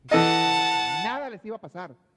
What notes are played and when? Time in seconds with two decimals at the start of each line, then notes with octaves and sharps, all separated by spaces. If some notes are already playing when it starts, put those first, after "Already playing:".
0.11 E3 A4 D#5 F#5 A5